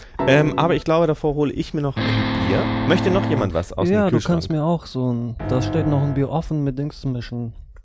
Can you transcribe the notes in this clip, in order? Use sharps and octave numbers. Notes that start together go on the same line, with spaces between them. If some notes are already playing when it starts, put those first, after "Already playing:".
C2 F#2 C#3 B3 E5 A5 A#5
A2 C4
G1 G#2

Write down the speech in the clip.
Ähm, aber ich glaube, davor hole ich mir noch ein Bier. Möchte noch jemand was aus ja, dem du Kühlschrank? kannst mir auch so ein... Da steht noch ein Bier offen mit Dings zu mischen.